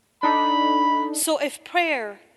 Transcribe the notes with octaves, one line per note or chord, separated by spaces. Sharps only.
D4 D#4 A4 B5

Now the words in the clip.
So, if prayer